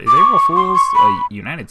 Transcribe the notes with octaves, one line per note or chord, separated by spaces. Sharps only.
D6
C#6
C#6
C6
C#6
B5